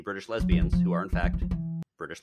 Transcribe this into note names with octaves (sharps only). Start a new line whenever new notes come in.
F#3
F3
E3
F3
E3
F3
E3
F3
E3